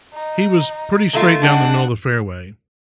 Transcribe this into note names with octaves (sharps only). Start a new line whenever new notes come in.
D#4
D#3 A3 F4
G#3 C4 D4 F#5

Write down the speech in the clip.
He was pretty straight down the middle of the fairway.